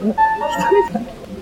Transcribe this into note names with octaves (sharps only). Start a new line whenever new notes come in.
A5
A#5
A#5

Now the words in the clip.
か、一人だ。